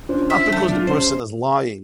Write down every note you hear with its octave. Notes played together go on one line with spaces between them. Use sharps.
C#4 D4 F4 C5
E5
F#3 A3
D4 F4
C#4 C5
G4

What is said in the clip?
Not because the person is lying.